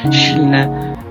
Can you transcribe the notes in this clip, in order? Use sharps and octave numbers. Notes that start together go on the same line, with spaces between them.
C#3 D#4 F#5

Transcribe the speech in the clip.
silne